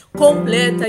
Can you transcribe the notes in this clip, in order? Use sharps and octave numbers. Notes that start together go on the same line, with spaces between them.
G3
F3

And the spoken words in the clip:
completa